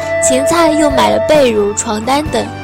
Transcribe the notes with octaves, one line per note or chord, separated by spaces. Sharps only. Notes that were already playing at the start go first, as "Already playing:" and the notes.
Already playing: E5
E5
D#5
E5